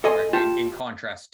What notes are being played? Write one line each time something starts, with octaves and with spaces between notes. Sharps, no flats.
A4 D#5 G#5 C6
F4 G4 A5